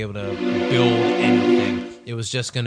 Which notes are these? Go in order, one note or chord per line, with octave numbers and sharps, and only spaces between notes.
F#3 B3 D4 F4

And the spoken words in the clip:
able to build anything. It was just going